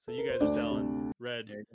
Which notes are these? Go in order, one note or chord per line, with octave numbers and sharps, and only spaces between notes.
A4
A#4
C5
D2 D4 D5
C3